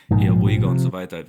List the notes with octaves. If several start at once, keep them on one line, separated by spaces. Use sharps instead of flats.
A#1 G#2 D#3
F3
F3
C3